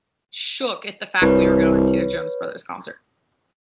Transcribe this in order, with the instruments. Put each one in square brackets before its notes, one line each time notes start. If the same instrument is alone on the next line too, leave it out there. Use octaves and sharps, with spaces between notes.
[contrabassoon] C2 [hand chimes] B4 C#5